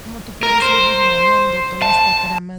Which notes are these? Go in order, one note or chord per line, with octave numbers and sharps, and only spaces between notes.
A#4
C5
A5